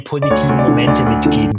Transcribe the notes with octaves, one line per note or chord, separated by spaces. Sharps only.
D5
D2 C#5
D2
D5
D3
D2 D5
D2
D3